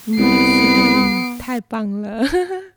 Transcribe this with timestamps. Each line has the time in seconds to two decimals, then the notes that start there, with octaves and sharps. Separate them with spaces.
0.18 C2 B3 C7 D7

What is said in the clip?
嗯，是的，你太棒了。